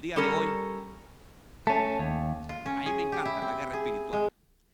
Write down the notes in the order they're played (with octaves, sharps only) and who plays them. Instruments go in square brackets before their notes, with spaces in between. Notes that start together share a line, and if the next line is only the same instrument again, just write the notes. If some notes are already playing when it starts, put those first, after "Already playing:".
[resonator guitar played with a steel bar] G3 C#4 A4 A#4
[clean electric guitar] A3 C#4 [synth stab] A5
[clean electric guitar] D#2
[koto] F4
C#4
G#4
G4
E4
C4
G#4
G#3